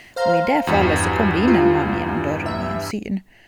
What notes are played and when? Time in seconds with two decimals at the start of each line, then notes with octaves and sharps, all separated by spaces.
0.16 C5 F5 A#5
0.67 E2 G2 F#4 B6
1.48 F4
2.46 E5